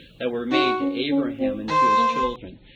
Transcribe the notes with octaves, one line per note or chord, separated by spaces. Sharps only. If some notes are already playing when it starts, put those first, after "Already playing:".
D#4 F#4
C#4
C#4
C4
D#3 C5
A#3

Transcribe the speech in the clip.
that were made to Abraham and to his children